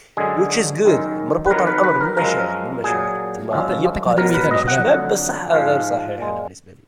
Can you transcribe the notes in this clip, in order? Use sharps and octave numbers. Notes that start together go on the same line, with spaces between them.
F#2 D3 G#3 G#4
F#2 D#3 G#3
B4
F2 D#3 F#3 A#4
B4
B4
A#4
F#2 F3 G#3 A#4
A#2 F#3 G#4
F#2 F3 G#3
B2 F#3 A#4
B4
D#5
F#5
F2 D3 F#3
G#2 F3 G#3 F5
A#2 G#3